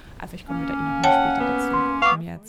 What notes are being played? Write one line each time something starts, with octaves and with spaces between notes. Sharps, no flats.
A#3 C#4
C#5 F#5 G5 A5
B3
C6
B3 F5 C#6 D6